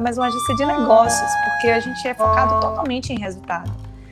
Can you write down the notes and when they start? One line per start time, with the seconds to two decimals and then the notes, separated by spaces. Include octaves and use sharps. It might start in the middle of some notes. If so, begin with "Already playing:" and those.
0.21 D6
0.62 D4
0.88 A#3
1.06 G#5
2.19 A3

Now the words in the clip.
mas uma agência de negócios, porque a gente é focado totalmente em resultado.